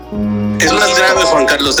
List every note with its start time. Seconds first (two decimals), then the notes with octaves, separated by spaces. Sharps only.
0.12 G#2 G#3
0.67 C5 F#5 E6
1.16 E5 G#5 C6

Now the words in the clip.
Es más grave, Juan Carlos.